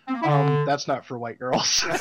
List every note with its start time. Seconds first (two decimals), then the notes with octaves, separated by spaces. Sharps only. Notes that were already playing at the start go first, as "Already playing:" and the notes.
0.07 C4
0.14 A#3
0.21 E4
0.27 D3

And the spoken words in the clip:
"Um, that's not for white girls."